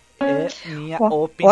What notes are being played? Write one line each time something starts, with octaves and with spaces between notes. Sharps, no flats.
C#4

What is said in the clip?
é minha oh, opinião.